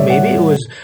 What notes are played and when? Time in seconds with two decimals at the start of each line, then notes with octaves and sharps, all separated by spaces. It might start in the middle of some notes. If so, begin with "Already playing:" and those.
Already playing: A2 G3 C#5 D5 E5
0.10 F#5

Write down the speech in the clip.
Maybe it was